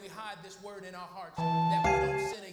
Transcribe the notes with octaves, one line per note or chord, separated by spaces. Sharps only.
E3 A5
C#2 G4 F5 G#5